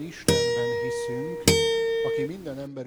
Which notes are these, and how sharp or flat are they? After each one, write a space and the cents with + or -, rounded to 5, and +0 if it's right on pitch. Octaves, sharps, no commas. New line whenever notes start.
A#4 +25
A#4 -35